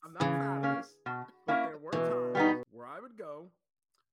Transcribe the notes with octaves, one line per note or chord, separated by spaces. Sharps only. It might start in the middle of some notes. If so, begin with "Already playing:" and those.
C#3 E3
A#3 C#4
B2
A#3 C#4 E4
B2 E3
G3 B3 D#4